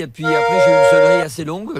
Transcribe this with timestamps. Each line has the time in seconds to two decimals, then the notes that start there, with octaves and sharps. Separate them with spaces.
0.24 A#4 F5
0.52 C#5